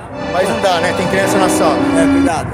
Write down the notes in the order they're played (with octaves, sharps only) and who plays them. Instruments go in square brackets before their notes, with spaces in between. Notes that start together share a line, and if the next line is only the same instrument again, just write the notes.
[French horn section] G2 C4 [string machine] B4 D5 A5
[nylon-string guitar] F#3 D#4 G4
[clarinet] C#4 [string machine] D5 D6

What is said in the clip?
Mas não dá, né? Tem criança na sala. É, cuidado.